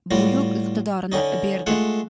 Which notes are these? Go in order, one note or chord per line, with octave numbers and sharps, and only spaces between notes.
A2 G3 F4 F#4
D3 C#4 D#4
G#3 A3 F4 F#5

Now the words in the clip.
buyuk iqtidorini berdi.